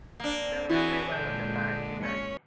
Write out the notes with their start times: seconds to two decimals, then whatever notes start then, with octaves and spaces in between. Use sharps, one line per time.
0.20 A#3 C4 D4
0.70 E3 E4 F#4 G#4 C#5 D5 A5
1.12 A#2 D3 G#3 G6
2.03 C#4 C#5 C#7